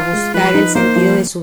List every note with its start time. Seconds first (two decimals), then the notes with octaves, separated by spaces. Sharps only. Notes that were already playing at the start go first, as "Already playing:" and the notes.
Already playing: F4
0.13 G#3
0.34 F3 B4
0.54 D#4
0.75 A#3 C5
0.96 F3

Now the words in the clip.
buscar el sentido de su